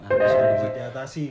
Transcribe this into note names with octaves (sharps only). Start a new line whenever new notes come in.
C5
D#5
E5